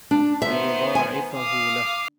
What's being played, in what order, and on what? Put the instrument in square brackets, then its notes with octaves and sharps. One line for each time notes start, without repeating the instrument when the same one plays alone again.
[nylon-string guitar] D4
[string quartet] D#3 B3 C5 [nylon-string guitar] E5
[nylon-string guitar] G#5
[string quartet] F5 D6 D#6